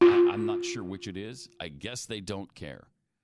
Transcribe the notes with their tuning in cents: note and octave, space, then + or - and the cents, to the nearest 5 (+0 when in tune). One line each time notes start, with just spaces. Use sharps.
F4 +5